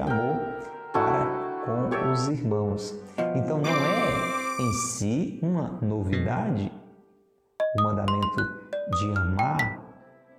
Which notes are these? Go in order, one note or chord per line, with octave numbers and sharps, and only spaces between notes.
A#4 G5
A3 D4 E4 F#4
G4 C#5 D5 E5
G#4
B2 F3 D#5
C4 D6
B2
D#5
D#6
C6
C6
F#6
D5
D#6
F6
G5
B6